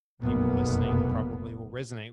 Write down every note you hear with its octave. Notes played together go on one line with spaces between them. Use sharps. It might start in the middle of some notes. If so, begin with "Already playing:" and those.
F1 B1 F#2 B2 A#3 B3